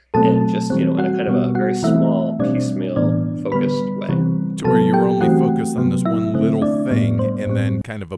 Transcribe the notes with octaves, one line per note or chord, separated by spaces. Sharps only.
B2 F#3 A3 C4 A4 A5
E3 G3 C4
F#4 F#5
B2 G3 B3
F#4 F#5
E3 A3 C4 E4 E5
B2 G3 C4 D4 D5
A2 E3 B3 D4 D5
D3 G3 B3 B4 B5
C3 E3 G3 C4
C3 F#3 B3 A4 A5
G4 G5
E3 A3 C4 F#4 F#5
C3 F#3 B3
E4 E5
D3 A3 C4
D4 D5
A2 G3 B3
C5
A2 G3 C4